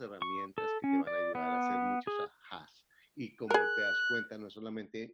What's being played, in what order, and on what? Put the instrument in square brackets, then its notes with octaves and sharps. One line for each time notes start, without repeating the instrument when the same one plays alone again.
[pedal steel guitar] C#6
A4
C#4
D5
B3
G#4
[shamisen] G#4 A#4 [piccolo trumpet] F#6